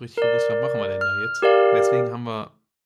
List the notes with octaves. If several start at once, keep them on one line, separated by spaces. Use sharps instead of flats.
A#4 D5
F6
G4 A#4 D5 F5